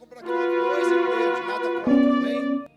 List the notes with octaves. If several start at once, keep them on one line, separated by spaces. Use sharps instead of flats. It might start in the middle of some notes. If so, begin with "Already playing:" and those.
F4 F#4 B4
B3 C#4 D5